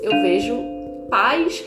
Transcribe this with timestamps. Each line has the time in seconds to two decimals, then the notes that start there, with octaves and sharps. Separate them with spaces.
0.10 D4 F5 D#7 F7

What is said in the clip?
eu vejo pais